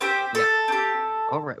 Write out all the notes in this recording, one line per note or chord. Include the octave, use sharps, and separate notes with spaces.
C4 G4 C5
A4
C4 G4